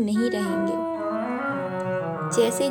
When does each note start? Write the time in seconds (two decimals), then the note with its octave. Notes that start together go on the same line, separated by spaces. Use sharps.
0.15 F#4
0.40 F#4
0.46 E4
0.97 G#3
1.10 A3
1.25 B3
1.39 C#4
1.54 F#3
1.68 F#3
1.84 F#3
2.00 E3
2.15 D#3
2.30 F#3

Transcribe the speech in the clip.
नहीं रहेंगे। जैसे